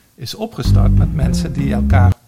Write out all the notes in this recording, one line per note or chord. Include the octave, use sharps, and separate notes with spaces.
G1
E3
F3
C#2
F#2